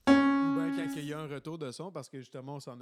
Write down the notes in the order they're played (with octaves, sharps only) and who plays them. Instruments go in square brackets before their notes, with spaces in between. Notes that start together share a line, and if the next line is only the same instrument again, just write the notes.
[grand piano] C#4